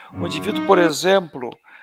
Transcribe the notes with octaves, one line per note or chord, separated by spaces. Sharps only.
F#2
D#4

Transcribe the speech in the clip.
o indivíduo, por exemplo,